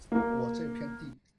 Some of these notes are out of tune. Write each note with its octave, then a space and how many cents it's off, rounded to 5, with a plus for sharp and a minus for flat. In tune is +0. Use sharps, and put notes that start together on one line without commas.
A#3 +0